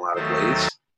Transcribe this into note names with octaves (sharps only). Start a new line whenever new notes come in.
D#2 D#3 F#3 A3 C5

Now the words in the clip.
lot of ways.